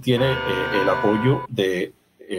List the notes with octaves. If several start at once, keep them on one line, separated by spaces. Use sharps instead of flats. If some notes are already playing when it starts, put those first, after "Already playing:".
D#2 C3 B3
B5 F#6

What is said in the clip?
Tiene eh, el apoyo de